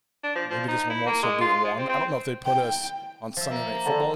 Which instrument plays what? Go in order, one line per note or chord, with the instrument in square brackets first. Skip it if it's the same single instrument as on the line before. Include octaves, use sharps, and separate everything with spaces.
[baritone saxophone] D4
F3
F3
D#4
E4
A#3
G#3
F4
G#3
C4
C4
[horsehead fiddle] G5
[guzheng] F3 E5
[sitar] A#3
[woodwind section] D3